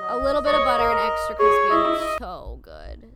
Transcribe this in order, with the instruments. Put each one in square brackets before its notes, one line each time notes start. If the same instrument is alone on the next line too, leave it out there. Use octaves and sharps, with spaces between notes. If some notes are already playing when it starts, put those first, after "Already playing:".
Already playing: [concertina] D#5
[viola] C#5 [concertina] D#5
[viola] A#4
[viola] G#4 [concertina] C#5
[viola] E4 [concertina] D#5
[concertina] D#5